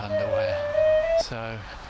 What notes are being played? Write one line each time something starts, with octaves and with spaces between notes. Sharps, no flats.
D#5
D5
C#5
D#5
D5
D#5
E5